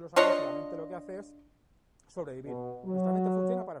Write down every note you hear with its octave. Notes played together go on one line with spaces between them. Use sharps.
D4 F4 C#5 D#5
B2
F#3